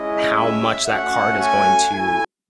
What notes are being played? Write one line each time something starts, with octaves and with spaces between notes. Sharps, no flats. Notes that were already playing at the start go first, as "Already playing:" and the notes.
Already playing: G#3 C#4 E4 D#5
E5
A3 C#4 F#4 F#5
G#5
A3 E4 G#5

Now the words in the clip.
how much that card is going to